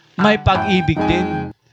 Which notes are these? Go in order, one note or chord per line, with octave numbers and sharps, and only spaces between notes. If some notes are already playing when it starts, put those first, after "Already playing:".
D3 G3 F#5
F#2 A2 E3 G5
F2 G#3 D#4 G5 G#5